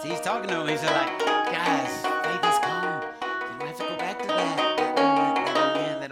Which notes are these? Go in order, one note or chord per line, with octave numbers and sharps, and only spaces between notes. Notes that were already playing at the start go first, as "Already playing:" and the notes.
Already playing: D#4
A#3
B2
B2
A#3
D#3 E4
F#3
A#4
D#3 G#4
B3
D#3 C#4
F#3
D#3 F#4
A#3 F#4
A#3 G#4
D#3 F#4
D#3
A#3
E3 F#4
B3
B3
E3 D#4
E3 B3
B3
D#4
D#3 C#4
F#3 D#4
D#3 B3
A#3 C#4
D#3
F#3
E4
C#3 D#4
E3